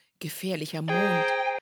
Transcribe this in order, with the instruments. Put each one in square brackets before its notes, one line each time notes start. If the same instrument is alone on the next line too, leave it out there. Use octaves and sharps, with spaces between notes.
[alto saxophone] G#4 [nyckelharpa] C5 A#5 [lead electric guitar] G5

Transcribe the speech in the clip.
gefährlicher Mond,